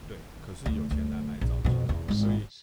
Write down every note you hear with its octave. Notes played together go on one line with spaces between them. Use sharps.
D2
D2
A#1
F2 B2
E2
G#1 G#3